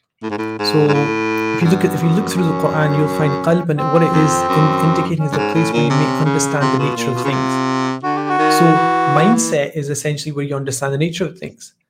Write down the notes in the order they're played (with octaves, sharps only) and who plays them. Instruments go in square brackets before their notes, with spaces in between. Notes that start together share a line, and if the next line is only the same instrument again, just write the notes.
[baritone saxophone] A2
G#2
A2
G#2
G#2
A2
G#2
[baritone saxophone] G2 [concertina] B3
[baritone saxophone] F#2
[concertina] C#4
C4
[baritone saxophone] F2
F#2
[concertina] C#4
[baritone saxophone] G2
G#2
A2
A#2
C3
C#3
[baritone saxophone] C3 [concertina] F4
[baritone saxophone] B2
A#2
B2
C#3
C3
[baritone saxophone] D3 [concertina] F#4
[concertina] G4
F#4
[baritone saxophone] D#3
E3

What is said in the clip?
So if you look at if you look through the Quran, you'll find qalb and what it is in, indicating is the place where you may understand the nature of things. So mindset is essentially where you understand the nature of things.